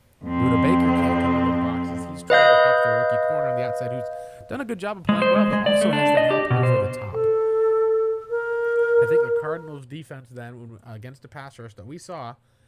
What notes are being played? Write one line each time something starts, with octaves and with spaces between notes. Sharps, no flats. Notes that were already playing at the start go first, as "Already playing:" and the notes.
F2 C4
B4 D#5 F5 G6
G#3
C5
G#3
G#3
D5
A3
D4
D#5
G4
B2
C5
A4
A#4